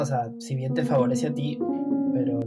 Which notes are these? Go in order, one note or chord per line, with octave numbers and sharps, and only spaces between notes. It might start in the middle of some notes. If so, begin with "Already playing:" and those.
Already playing: A#3
B3
A#3
B3
F4
C#4
D4
C#4
C4